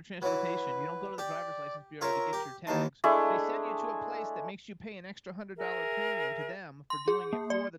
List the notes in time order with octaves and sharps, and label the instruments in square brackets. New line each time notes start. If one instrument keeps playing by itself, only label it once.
[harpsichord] E3 F#3 [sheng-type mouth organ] B4
[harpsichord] G4 [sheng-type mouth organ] D5
[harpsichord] F4 C#5 E5 [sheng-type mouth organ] A#4
[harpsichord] G4
[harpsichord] D#2 E3 C6 [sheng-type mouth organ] D#4 A5
[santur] G#3 A3 D4 E4
[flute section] G#4 A#4 E5
[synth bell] C6
G#4
A#3
D5